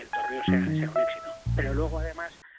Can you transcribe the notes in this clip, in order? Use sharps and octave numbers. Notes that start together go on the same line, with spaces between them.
G#5
F#2
D#3
E5
A#1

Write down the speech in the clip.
el torneo sea, sea un éxito. Pero luego además